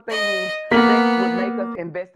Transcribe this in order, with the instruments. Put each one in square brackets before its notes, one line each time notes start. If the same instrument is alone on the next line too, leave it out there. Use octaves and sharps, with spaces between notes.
[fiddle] D#5
[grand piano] A#3 B6 [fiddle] B3